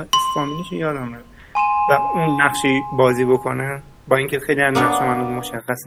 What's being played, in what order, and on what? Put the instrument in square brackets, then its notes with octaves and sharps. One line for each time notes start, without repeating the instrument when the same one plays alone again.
[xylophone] C6
[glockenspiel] G#5 C6 D#7 E7
[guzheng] A#3 B3 D4 C#5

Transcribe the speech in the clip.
اسم فامیلیش یادم رفت. و اون نقشی بازی بکنه با اینکه خیلی از نقش هنوز مشخص